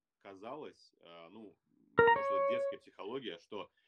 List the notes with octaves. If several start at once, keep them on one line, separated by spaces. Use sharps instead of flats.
A#4
A#5
C#5